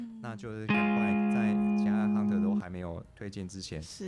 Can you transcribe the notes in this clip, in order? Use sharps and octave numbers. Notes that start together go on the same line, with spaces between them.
G#3 F4